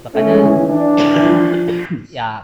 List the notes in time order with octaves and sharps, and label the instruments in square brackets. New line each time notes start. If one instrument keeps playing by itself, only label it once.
[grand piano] A3 [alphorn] C#4
[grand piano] G#3
E3
E3
[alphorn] D4
[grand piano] E3
F3